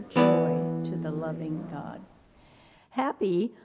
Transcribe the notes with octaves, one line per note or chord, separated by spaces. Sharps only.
E3 B3 E4 D5